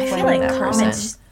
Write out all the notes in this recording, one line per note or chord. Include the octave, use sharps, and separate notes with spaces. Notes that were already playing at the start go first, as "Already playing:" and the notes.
Already playing: C4
C4
A3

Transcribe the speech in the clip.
feel flaming like that comments. person.